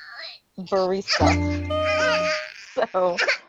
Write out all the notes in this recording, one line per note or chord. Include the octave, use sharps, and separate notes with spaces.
F2 D4 C7
D#5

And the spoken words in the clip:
barista. so